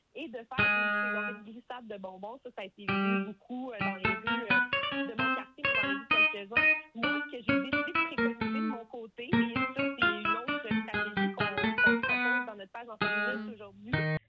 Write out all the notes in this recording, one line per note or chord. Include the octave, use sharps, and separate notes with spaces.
G#3 G#4
G3 G4
G3 G4
A3 A4
A#3 A#4
B3 B4
C#5
D5
C#4 C#5
C4 C5
C#5
C5
C#4 C#5
D#4 D#5
D#4 D#5
D4 D5
C#4 C#5
D4 D5
E4 E5
A#3 A#4
A3 A4
A#3 A#4
C4 C5
C#4 C#5
F4 F5
E4 E5
D4 D5
A3 A4
G#3 G#4
G3 G4
G#3 G#4
G#4
A3 A4
B4
A#3 A#4
C5
B3 B4
G#3 G#4
D#3 D#4